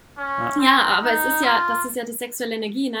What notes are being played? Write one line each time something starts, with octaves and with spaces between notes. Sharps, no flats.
C#4
C4
D#4
F4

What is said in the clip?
Ja. ja. aber es ist ja, das ist ja die sexuelle Energie, ne?